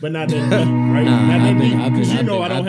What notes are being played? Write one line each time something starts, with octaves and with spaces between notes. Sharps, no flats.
B2 D#4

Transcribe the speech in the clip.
but not that deep, right? Nah, not that I've been- deep I've been- because you I've know been- I don't